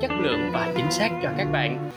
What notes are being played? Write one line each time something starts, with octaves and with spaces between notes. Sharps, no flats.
D4
G3
D4
F3
E4
E3 F4
D3